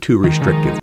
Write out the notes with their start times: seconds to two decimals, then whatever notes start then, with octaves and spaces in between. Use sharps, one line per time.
0.24 C3 D#3 F3 G#3 D#4
0.42 C#3
0.48 D#3